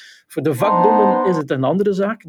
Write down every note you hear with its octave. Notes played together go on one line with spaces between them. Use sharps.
B3 D4 D#4 C5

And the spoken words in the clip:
Voor de vakbonden is het een andere zaak.